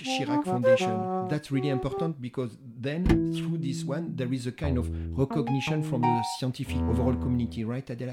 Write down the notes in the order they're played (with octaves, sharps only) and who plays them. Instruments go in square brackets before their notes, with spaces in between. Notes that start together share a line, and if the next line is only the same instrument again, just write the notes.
[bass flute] C4
D4
F#3
C5
F#3
F#4
G4
[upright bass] E3 E4
[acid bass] E2
A#3
[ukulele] G#5
[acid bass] D#3
[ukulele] F#5 G5 A#5
[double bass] E2